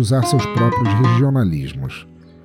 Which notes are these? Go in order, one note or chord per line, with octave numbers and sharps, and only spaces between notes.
F4
G#3
F3
B4
G2
F3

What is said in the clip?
usar seus próprios regionalismos.